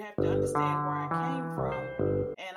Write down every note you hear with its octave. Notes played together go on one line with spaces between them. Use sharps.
G1
D3
E3
C2
C5
G1